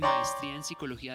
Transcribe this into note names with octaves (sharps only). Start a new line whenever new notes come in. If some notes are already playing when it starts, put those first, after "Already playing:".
C#5 D5 G5 A#5 C6